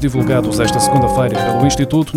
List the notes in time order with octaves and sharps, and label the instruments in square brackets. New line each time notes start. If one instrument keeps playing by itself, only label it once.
[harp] E1 A#1 C#7 [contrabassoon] G#2
[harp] C2 F2 [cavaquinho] G#5
[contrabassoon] G2 [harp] C#5
[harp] A#2 [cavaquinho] F4 G5